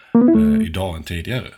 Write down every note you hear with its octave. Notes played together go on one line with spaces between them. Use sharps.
A#3
B3
E4
A3